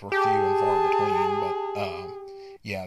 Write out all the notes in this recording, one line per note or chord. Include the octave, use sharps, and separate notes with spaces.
G4 G#4 A5